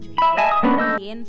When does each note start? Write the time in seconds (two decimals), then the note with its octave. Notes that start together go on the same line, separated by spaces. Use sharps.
0.18 E5 B5
0.37 D#5 E5 G#5 A5
0.51 D#6
0.63 A#3 B3 C#4 D4 B4
0.77 A3 D#5 E6 G6